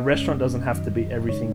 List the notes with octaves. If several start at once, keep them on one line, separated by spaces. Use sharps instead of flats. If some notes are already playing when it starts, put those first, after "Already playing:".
Already playing: D#5
F#2 C#3 G#3 C#4
F#2 D#3 F#3
C#3 G#3 D#4 C#5